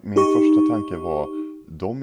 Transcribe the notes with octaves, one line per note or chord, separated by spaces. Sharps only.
D#4 G4 C#6